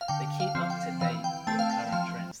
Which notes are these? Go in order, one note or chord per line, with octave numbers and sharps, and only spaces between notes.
F5
D3 G5
F5
F3 C4
G5
E3 F5
G5
A3 C4 A5
F5
G5
F3 F5